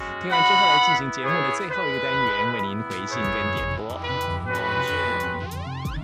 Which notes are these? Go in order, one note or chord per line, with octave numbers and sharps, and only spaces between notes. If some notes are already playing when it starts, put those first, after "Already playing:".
Already playing: G#3 C#4 F#4
F#5 B5
B3 E4
G#4 C#5
G#3 E4 B4
B3 E4
G#4 C#5
G#3 E4
B4
G#3 C#4 F#4 B4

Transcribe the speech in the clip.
听完之后，来进行节目的最后一个单元，为您回信跟点播。哦耶！